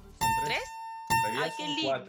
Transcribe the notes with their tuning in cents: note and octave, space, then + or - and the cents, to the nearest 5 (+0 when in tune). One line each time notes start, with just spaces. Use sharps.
A5 +40
A5 +45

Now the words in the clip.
Son tres. ¿Tres? Ay, qué cuatro.